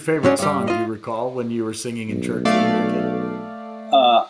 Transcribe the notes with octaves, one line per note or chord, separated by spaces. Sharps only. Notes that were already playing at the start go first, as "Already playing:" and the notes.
G#2 F#3 C#4 D4
G2 G3
F4 D#5
B1
A3 D5 F5